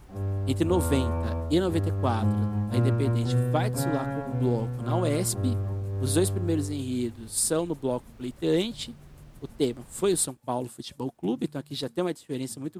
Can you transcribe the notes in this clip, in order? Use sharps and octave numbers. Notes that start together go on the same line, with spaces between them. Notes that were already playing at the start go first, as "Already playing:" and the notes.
G2
E2
G2
G#2
A#2
B2
C#3
B2
A#2
G2
G2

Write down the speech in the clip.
entre 90 e 94, a Independente vai desfilar como bloco na UESP. Os dois primeiros enredos são no bloco pleiteante. O tema foi o São Paulo Futebol Clube, então aqui já tem uma diferença muito